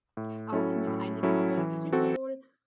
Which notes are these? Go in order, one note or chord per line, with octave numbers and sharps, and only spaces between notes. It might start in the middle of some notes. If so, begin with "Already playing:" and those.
A2
F#3 C#4 E4 A4
A2
F#3 C#4 E4 A4
E3
C4 F#4 A4